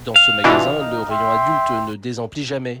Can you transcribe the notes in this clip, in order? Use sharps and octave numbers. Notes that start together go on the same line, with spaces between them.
F5
B2 D3 E3 F4 E5
D#4
E5 G5 C6